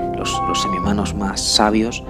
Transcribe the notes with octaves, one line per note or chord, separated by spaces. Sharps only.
C#6
E2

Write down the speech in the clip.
los, los más sabios